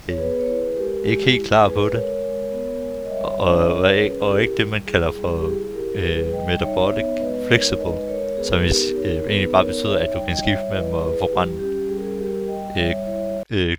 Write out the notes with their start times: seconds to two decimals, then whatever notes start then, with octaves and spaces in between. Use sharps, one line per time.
0.08 C#5
0.18 B3 G#4 B4
0.39 C#5
0.47 E4 G#4 B4
0.76 G#3 G4 A#4
1.06 G#3 G4
1.35 E4
1.64 G#3 G#4 B4
1.93 G#3 A#4 C#5
2.23 G#3
2.52 B3
2.81 G#3
3.05 D#5
3.10 G3 C#5 E5
3.40 C#4 C#5 E5
3.61 D#5
3.69 G3 A#4 C#5
3.99 C#4 G#4 B4
4.22 G#4
4.28 E4 G4 A#4
4.57 G3
4.86 E4 G#4
5.15 G3 G#4
5.38 G4
5.45 E4 G#4
5.73 E4 G4 A#4
6.03 G3 G#4 B4
6.33 G3 D#5 G5
6.62 D#4 C#5 E5
6.91 B3 C#5 E5
7.20 G#3 B4 D#5
7.49 D#4 A#4 C#5
7.79 G#3 B4 D#5
8.08 G#3 A#4 C#5
8.37 B3 G#4 B4
8.66 D#4 G4 A#4
8.96 D#4 A#4 C#5
9.25 B3 G#4 B4
9.54 D#4 A#4 C#5
9.84 D#4 C#5 E5
10.13 G3 G5
10.31 D#5 G5
10.42 G3 C#5 E5
10.61 E5
10.72 E4 B4 D#5
11.01 E4 G#4 B4
11.31 G3 G4
11.59 C#4 G4
11.89 G3 G#4
11.97 A#4
12.05 G#4
12.18 G3 G4 A#4
12.47 G3 D#5 G5
12.77 G3 C#5 E5
13.05 E4 C#5 E5